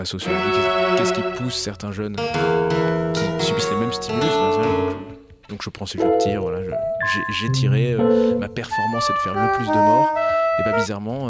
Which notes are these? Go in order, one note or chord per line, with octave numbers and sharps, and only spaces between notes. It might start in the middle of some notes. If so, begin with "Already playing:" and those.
F#3 E5
A#3
E2
E3
A#4
F#3
C#5
A3
D4
F#2
E4 F#4 A4 B4 F5
A#4
E5
C6 G#6 A6
C3
A#3 A4 B4 C5
A5
D5
G4
D#4
E5
A#4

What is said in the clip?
la sociologie. Qu'est-ce qui pousse certains jeunes qui subissent les mêmes stimulus. Donc, je, donc je prends ces jeux de tir. Voilà, j'ai tiré. Euh, ma performance est de faire le plus de morts. Et pas bizarrement,